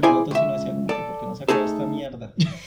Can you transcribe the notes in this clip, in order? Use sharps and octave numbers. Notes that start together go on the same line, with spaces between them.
E4 G#4 C5 D5 G#5
C#2 E5
A4 D5
A3 A#3 D#4 G#4 A4